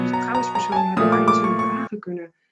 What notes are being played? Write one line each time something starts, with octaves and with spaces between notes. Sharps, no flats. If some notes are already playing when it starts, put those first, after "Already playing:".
Already playing: B2 F#3 B3
A#5
A#5
A#5
G#5
A5
A#2 F3 A3 D#6
D6
D6
C#6
C#6